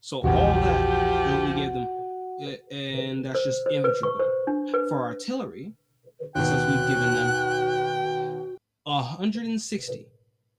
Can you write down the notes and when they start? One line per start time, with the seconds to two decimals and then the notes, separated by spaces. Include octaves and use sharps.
0.24 A#1 E2 C#3 F3 F#4 G4
3.35 C5
3.66 C5
3.84 B4
4.03 C#6
4.19 C5
4.47 D4
4.74 B4
6.35 D#2 B2 F#4 G5 F#6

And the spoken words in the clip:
So all that we gave them, and that's just infantry equipment. For artillery, it says we've given them 160